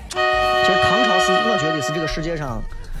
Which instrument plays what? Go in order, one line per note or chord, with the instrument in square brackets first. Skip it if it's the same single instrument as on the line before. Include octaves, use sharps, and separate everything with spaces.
[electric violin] F#4 D#5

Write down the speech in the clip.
其实唐朝是我觉得是这个世界上